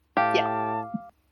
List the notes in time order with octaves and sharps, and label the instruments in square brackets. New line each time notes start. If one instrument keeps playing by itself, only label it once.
[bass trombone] A2 [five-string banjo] G4 [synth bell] F5 D6 F6 [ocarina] A5